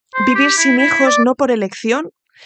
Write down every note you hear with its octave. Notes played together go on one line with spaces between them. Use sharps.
C5
G4
E4
E4
D5